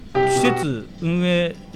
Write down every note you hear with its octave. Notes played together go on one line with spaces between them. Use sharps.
C2 G4
B2
F#4